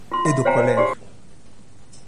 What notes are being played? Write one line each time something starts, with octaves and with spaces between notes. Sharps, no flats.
F4 C6
E5 F5
C5 C#5 F5 G5 G#5 A#5
D5
D#4 G4 G#4 D5 F5 C6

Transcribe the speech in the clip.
et de colère.